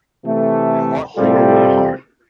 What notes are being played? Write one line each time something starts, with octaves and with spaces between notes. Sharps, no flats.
C3 E3 A3
C3 G3 C4 F4 A4